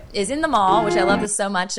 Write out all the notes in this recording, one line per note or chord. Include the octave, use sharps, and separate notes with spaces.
E3 F4 G#4
F#2 A#3